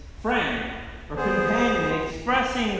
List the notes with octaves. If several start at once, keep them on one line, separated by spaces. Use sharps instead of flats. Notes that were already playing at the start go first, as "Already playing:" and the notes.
B3 G#4 C5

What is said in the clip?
friend or companion, expressing